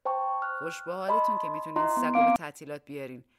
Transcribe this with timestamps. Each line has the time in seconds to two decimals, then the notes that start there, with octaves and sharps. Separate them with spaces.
0.05 C5 G5 A5 C#6
0.42 F6 F#6
1.08 D#5 A5 B5 C6
1.76 E4 D#5 A#5 C6
1.97 B3
2.14 C4 F5 D6 D7